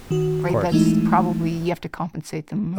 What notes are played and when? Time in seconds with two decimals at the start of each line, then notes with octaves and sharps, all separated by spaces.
0.11 D#3 F#4
0.72 E3 G#3 A3 D#4 E4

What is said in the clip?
right? That's probably you have to compensate them.